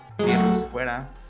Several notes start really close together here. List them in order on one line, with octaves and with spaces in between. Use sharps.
G#3 F#3 F#4 A3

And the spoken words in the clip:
Pirlo se fuera.